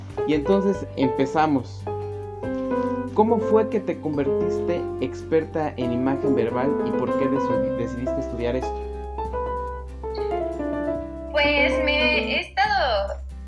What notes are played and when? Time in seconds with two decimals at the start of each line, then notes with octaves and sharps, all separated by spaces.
0.17 G#4 G#5
0.46 B4 B5
1.02 A4 A5
1.87 G#4 G#5
2.43 C4 C5
2.71 B3 B4
3.27 A3 A4
3.41 C4 C5
4.26 G#3 G#4
4.41 F4
4.68 F4
5.81 E4
6.09 F4
6.23 G#3 G#4
6.37 A3 A4
6.51 B3 B4
6.66 A3 A4
6.79 G#3 G#4
6.93 B3 B4
7.07 C4 C5
7.21 C4 C5
7.35 B4 B5
7.50 C4 C5
8.06 E4 E5
8.62 G#4 G#5
9.18 A4 A5
9.33 B4 B5
9.46 B4 B5
10.03 A4 A5
10.18 G#4 G#5
10.31 F4 F5
10.40 E4 E5
10.59 D4 D5
10.73 D4 D5
10.87 E4 E5
11.44 D4 D5
11.57 C4 C5
11.71 C4 C5
12.00 B3 B4
12.14 A3 A4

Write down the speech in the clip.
Y entonces empezamos. ¿Cómo fue que te convertiste experta en imagen verbal y por qué decidiste estudiar esto? Pues me he estado